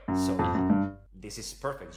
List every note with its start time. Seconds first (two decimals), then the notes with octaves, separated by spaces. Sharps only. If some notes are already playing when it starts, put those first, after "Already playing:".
0.08 F#2
0.39 F2
0.55 F#2
0.70 G2